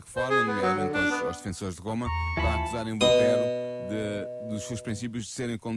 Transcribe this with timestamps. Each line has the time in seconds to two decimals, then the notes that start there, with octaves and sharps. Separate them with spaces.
0.16 C5
0.30 G#4
0.48 B3
0.62 F#3
0.79 D3
0.94 D4
1.11 B3
2.06 E2 A#5 C#6
2.37 D#2 E3 F3 A5 B5
3.01 B2 D#6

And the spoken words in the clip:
reforma, nomeadamente aos, aos defensores de Roma, para acusarem Lutero de, dos seus princípios de serem,